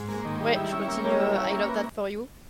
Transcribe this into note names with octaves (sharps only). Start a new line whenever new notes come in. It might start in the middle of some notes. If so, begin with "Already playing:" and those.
Already playing: G#2
A#3
D#3
G3
E4
C#4
A#3
G3 A#4 C#5
E4
C#4
A#3
B4